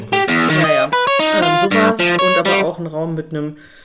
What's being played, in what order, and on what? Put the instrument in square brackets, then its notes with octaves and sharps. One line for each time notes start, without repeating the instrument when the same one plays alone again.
[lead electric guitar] G4
E2
D#3
D#5
B4
C#5
D#4
F4
G2
F3
C#5
G3